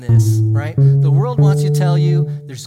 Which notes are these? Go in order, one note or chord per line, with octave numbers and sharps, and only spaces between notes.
A#2
A2
C#3
D3